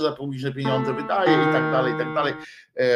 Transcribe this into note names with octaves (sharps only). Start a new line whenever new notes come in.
A3
D#3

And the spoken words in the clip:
za publiczne pieniądze wydaje i tak dalej, i tak dalej,